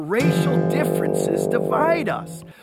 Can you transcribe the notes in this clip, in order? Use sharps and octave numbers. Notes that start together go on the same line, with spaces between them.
G1 D3 E3 F3